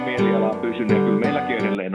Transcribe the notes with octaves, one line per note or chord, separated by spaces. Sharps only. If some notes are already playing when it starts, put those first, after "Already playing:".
Already playing: B3 D4
D3 G3
F#2
D3 G3
F#2 B3 D4
G3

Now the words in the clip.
mieliala on pysynyt, ja kyllä meilläkin edelleen